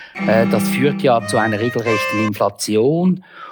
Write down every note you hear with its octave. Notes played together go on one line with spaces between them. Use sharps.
E3 G3
G#2 D#5
C5 D5